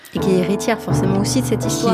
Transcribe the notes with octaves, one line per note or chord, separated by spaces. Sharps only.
E2 D3 A3
E1 D2 D3
D3 A3 E4 B4 E5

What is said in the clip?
Et qui est héritière forcément aussi de cette histoire.